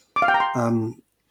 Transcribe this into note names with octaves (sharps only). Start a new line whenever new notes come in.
D6
F5
G5
A#5
C6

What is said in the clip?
um,